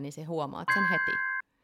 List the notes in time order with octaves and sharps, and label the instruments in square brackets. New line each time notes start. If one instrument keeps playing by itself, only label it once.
[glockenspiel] C6 G6 G#6 C7